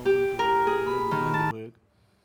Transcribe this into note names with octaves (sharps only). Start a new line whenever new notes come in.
G4
A#4
G#4
B5
D#3
A5